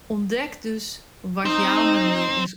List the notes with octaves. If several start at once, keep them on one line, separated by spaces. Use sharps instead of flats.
C4 D#4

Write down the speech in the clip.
ontdek dus wat jouw manier is